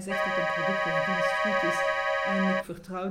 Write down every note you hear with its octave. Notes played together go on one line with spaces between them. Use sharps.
C#5 D#5 G5 B5